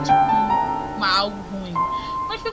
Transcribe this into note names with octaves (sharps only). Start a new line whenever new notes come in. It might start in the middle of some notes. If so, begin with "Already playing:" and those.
Already playing: F#2 D3
G5
A5
A#5
C6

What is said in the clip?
tipo, um- uma algo ruim. Mas foi